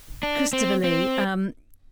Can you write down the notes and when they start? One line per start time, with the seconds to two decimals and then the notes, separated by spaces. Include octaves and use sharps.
0.23 D4
0.53 C4
0.84 C4